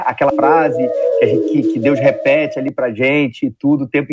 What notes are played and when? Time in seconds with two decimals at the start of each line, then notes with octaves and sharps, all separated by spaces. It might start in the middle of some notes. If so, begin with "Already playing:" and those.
0.22 C#5
0.31 D#4
0.42 A#4
0.52 B4
0.74 E5
0.83 D#5
0.93 C#5
1.02 B4
1.12 A#4
1.22 G#4
1.33 E4
1.42 D#4
1.62 E4
1.83 C#5
1.95 E5
2.03 D#5
2.23 D#5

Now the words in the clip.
Aquela frase que a gente que, que Deus repete ali para gente, tudo o tempo